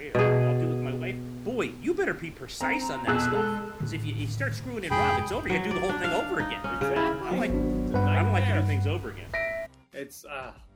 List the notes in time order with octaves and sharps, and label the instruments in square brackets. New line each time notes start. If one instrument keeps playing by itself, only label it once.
[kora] B2 G#4
[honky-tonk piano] C4 A#5
F2 B2 G#4 E6 F#6
G#3 A4
[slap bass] A2 D3 D#3
[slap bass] F2 G#2 C3 [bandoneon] G#4 G5 B5
[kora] F#3
D5
D4
F5
D#4
C#4
C#3
E4
[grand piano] F#3 B3 C4
[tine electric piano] G#1 D4
[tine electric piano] G2 F#5 [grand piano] B4
[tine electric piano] E5 [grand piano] A#6 B6 D7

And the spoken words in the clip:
eh, I'll do it with my wife. Boy, you better be precise on that stuff because if you, you start screwing in wrong, it's over. You got to do the whole thing over again. Exactly. I don't like It's a I don't like to do things over again. It's uh